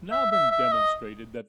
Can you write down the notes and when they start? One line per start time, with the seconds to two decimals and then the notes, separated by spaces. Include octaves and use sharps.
0.11 E5
0.31 E5
0.51 E5
0.72 D#5